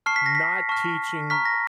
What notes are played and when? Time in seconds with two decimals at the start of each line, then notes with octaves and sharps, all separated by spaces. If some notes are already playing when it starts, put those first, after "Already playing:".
0.06 A5 C#6 F6 C7
0.16 B6
0.26 A#6
0.35 B6
0.69 A5 C#6 F6
1.30 A#5 C#6 F6 B6
1.45 A#6